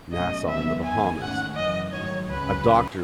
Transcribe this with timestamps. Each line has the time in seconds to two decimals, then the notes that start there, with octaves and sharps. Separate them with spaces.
0.11 B1 B2 A3 C#4 D#5
0.47 F#2 E3 G#3 B3 E5
0.84 E2 D#3 G#3 G#5
1.20 G#2 D#3 A3 C#4 F#5
1.56 F#1 F#2 E3 D#5
1.92 G#2 D#3 F#3 A3 C#5
2.29 C#2 C#3 F#3 C#4 B4